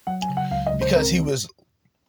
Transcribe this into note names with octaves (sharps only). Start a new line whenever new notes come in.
F#3 F#5
G#5
C#3
F#5
C#2 F5
D#5
C#2
C5
C4 A#4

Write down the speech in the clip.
Because he was,